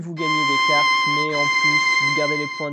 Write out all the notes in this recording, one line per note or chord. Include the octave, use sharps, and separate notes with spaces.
C6
C6 C7